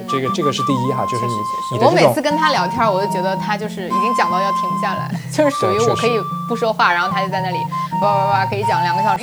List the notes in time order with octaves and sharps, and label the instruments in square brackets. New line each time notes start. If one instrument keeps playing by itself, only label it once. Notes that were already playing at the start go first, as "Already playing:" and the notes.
Already playing: [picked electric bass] A#3
[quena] D6
D6
[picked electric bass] G3 A#3
[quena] D6
D6
[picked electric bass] G3 A#3 [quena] C6
[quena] A#5
C6
[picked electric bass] F3 A3 [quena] A#5
[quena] C6
[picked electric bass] D3 F3 [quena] A#5
[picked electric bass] D3 F3
E3 G3
E3 G3
F3 A3
A3
[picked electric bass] G3 A#3 [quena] C6
[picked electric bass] F3 A3
E3 G3
C3 E3
C3 E3
[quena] C6
D6
[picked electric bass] A#2 D3
E3
D3 F3
D3 F3
[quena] D6
[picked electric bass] D3 F3 [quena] C6
[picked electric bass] D3 [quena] A#5
[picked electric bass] C3 E3
[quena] A#5
[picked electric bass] D3 F3
[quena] C6
[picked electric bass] E3 G3 [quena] A#5
[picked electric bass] D3
C3 E3
A#2 D3
A2 C3
[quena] A#5
[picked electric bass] C3 E3 [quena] A5